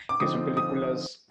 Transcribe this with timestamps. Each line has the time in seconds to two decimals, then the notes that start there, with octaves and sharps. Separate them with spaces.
0.09 D6
0.20 D3 F3 C4 D#4 D#6
0.57 D#6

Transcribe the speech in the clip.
que son películas